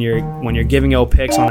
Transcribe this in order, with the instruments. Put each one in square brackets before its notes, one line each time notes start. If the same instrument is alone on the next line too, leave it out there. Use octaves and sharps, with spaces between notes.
[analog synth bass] D#3
C#2
[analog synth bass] D#4 [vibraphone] D5 F5 G5